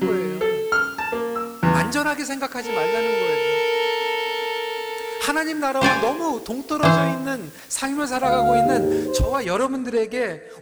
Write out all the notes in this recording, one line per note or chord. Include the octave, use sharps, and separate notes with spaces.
F#3
A4
F6
A5
A#3
E6
E2
A4 A#4
G4 C5 D5 G#5
E3 C5
D2 F5
G#1 D#2 D#4 G4
C5